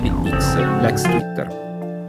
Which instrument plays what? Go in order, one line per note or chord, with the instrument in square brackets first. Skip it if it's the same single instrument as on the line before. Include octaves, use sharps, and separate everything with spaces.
[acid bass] G1 [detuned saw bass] E2 [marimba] C#4
[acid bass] G1 [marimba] C#3 D#6 [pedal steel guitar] C4
[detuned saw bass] G#2 [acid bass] F#4
[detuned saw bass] F3 [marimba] A#3 A#4 [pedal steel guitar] F4 G#4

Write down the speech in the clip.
di X, l'ex Twitter.